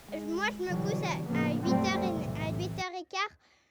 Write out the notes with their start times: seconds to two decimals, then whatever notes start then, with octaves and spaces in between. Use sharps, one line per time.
0.10 G#3
0.67 B2 D3 E3 F#3 G3
1.26 A2 C#3 F3 A#3 B3
1.62 F2 A#2 F#3 G3 A3 C4
2.13 B1 A2 C3 E3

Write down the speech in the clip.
Moi, je me couche à, à 8h et, à 8h15.